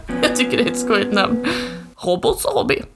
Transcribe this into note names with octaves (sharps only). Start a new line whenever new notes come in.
F3 B3 C#4